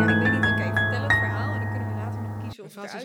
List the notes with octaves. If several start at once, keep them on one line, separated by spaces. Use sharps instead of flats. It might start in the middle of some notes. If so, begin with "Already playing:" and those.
Already playing: G#2 E3 A3 F#6
G#6
A6
G#6
G#6
A#6